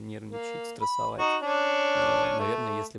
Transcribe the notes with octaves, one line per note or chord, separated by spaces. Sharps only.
A#3
B5
D#4 F#4
C#4 D4
A3